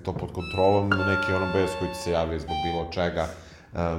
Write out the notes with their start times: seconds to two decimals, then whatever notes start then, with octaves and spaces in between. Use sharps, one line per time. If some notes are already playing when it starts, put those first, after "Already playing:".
0.39 E6
0.91 C#5 A5 F6
2.48 G5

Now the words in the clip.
to pod kontrolom, neki ono bes koji ti se javio zbog bilo čega,